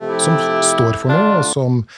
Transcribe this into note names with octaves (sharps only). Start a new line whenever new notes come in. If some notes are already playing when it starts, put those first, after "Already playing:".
Already playing: C3 F3 A3
E4 G4
D3 A3 D4 F4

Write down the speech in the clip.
Som står for noe, og som,